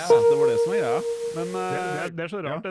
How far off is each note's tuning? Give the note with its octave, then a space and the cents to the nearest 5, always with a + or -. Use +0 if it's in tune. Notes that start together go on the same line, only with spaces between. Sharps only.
A#4 +5